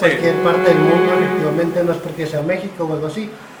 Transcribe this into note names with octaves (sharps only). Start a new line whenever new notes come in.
F#3 G#3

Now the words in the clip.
cualquier parte del mundo, efectivamente, no es porque sea México o algo así.